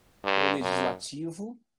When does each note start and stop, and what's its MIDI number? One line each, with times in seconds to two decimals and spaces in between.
0.24 0.52 43
0.61 0.92 42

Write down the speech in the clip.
para o legislativo